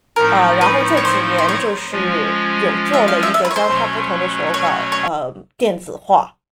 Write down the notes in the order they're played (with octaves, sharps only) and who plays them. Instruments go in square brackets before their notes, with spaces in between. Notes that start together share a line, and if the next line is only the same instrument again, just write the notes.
[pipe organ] A2 F3 A3 C4 D#4 [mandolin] A#4
[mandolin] B4
C#5
C5
C5
C#5
[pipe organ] F3 G#3 C#4 F4
[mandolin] E5
F5
E5
E5
B4
C#5
C5
[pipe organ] B2 F#3 A3 C#4
[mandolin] C#5
C#5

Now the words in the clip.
呃，然后这几年就是有做了一个将他不同的手稿呃电子化